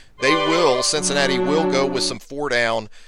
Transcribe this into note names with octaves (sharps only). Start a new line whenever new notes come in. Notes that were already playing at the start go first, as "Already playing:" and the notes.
G4 B4 D5 C6
F#3 D4 F#4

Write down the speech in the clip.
they will, Cincinnati will go with some four down